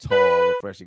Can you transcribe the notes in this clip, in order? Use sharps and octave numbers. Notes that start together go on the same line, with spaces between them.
B4